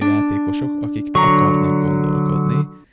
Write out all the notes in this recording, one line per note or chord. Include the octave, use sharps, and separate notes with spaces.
D4
D3 F#3 A#5 C#6